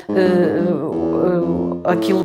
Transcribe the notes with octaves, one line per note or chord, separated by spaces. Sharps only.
G#2
G2
G#2
G2
E2
F2
A2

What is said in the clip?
uh, aquilo